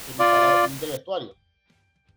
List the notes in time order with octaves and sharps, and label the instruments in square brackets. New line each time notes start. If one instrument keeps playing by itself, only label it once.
[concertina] F4 D5